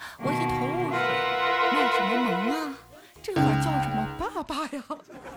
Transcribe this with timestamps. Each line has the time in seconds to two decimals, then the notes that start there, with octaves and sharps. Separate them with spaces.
0.20 B2 D#3 A#3
0.90 F4 A#4 B4 E5 F#5
3.36 C#2 D#4 G5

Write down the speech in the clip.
我一头雾水，卖什么萌啊？这会儿叫什么爸爸呀？